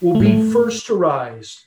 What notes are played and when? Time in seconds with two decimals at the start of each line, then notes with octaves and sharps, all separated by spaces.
0.15 A3
0.20 A2
0.25 A3